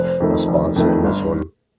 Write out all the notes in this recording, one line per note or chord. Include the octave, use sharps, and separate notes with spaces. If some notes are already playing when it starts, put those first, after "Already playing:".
Already playing: F1 C5
F2 D#3 A3
F1
F2 D#3 A3
G1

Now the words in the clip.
a sponsor in this one.